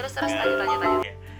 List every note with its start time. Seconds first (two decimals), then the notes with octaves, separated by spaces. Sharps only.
0.21 D4 E5 B5
0.43 G4 B4 C5
0.67 A5 D6 D#6
0.83 D4 F#4 E5 A5 E6